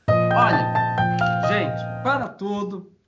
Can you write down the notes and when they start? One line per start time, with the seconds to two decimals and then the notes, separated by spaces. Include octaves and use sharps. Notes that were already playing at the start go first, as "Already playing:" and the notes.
0.08 A#2 F3 D#5 D#6
0.30 G5 G6
0.42 G6
0.53 A5 A6
0.75 A5 A6
0.98 A#2 F3 G5 G6
1.21 F5 F6
1.43 D#5 D#6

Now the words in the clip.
olha, gente, para tudo,